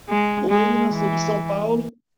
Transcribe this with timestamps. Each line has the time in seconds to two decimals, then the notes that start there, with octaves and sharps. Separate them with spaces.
0.09 G#3
0.49 G#3
0.91 E3